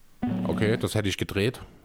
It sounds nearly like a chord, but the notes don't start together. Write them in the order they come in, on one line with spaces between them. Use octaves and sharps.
B3 A2 F#3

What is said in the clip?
Okay, das hätte ich gedreht.